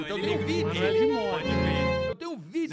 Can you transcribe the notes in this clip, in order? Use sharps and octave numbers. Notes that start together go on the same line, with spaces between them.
G2 D#3 G#3 A4
A4
A#4
E2 C#3 F#3 A3 C#4 C5
C5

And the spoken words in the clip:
Não, eu tenho liga- vídeo. Mas não é de morte. Pode ver. Eu tenho vídeo.